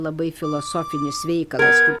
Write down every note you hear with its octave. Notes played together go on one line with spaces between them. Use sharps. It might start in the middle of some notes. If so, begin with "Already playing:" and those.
D6
B3 A#4 G#6